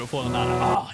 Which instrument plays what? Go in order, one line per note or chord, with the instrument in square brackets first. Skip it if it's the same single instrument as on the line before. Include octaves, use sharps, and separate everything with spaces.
[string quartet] E2 B2 F#3 B3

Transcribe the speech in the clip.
du å få den der ah,